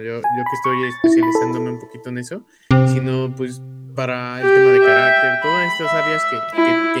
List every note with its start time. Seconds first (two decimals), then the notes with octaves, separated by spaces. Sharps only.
0.24 G#5
0.46 B5
0.64 C#6
0.83 A6
1.04 E4
1.23 B5
1.35 A4
2.71 C3
4.41 G4
4.80 E5 G5
5.43 B5
5.83 E5
6.54 E4